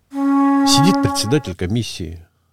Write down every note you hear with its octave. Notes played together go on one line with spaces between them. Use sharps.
C#4